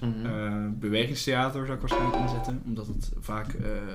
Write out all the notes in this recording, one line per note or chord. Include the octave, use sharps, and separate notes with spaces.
E4 F4 C#5
G5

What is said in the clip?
Mhm. Eh, bewegingstheater zou ik waarschijnlijk inzetten, omdat het vaak